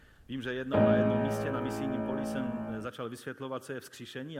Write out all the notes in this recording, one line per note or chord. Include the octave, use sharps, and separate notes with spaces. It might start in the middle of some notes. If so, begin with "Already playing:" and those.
A1 G#3 D#5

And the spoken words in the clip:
vím, že jednou na jednom místě na misijním poli jsem začal vysvětlovat, co je vzkříšení